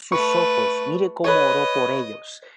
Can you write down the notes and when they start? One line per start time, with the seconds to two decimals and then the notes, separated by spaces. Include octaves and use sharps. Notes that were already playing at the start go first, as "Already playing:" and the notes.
0.12 A3 B4 C#6
1.24 B4 C#5 D#5